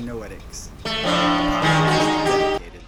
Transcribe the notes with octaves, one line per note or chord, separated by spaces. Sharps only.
A3
A2 F3 D4
D#3 E3 G#3
G#3 F#4
D#4
G4